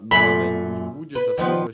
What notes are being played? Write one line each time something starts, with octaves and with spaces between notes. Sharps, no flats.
F#2 A#2 A3 B5
B4
D#3 F3 B3